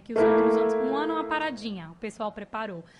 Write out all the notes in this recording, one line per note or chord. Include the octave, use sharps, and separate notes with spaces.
A3 A#3 E4